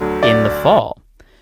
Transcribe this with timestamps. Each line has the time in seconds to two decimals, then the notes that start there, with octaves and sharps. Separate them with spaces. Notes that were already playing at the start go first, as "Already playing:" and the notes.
Already playing: D2 D3 F#3
0.23 D5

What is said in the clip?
in the fall.